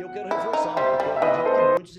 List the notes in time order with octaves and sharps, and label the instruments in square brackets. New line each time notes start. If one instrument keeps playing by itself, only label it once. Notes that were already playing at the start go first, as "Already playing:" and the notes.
Already playing: [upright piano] F#5
[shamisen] E4
D#4
[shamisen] G3 [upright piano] C5 E5
[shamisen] G3
[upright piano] E5
[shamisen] E3 [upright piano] B4 D#5
[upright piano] A4 C5
C5